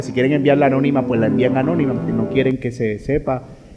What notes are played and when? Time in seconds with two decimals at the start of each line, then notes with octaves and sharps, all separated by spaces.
0.02 F2
0.18 F#3
0.34 F#3
0.50 F#3
0.66 B3
0.82 B3
0.99 F2
1.14 D3
1.31 G3
1.47 A2
1.63 A2
1.80 G3
1.95 E3
2.11 G3
2.27 G3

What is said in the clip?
Si quieren enviarla anónima, pues la envían anónima, porque no quieren que se sepa.